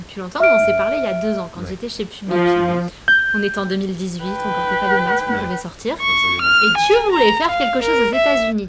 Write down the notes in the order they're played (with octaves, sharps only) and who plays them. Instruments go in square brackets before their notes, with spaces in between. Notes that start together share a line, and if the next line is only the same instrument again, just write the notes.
[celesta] E5 F6 D7
[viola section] F3
[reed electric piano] G6
[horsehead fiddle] B4 G5
[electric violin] C#6
F6
G#5
A#5
F5
A#4
E5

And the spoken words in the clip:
depuis longtemps, mais on s'est Mhm. parlé il y a deux ans, quand Ouais. j'étais chez Public. Mhm, On était en 2018, on portait pas de masque, on Ouais. pouvait sortir. absolument. Et tu voulais faire quelque chose aux États-Unis.